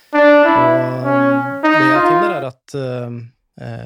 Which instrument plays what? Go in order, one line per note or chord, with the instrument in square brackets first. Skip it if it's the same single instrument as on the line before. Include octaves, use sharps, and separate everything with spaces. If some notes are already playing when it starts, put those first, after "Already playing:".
[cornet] D4
E4
C#4
D#4
F4